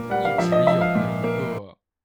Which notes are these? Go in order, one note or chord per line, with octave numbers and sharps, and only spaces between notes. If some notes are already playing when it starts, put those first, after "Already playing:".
Already playing: A#2 A#3
G3 F#5
F5
F3 E5
D#5
F3 E5
F5
A#2
A#3